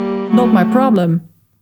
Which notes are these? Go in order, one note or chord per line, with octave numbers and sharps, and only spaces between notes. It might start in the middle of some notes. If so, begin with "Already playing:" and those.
Already playing: G3 A#3
F#3 A3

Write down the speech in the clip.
Not my problem.